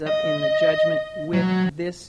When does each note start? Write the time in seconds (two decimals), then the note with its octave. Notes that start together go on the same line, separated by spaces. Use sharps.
0.07 D#5
1.33 F#3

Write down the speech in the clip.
up in the judgment with this